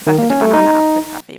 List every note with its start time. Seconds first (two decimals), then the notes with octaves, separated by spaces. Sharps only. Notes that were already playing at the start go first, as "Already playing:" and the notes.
0.07 D#3
0.18 A#3
0.30 C#4
0.42 A3
0.53 D#4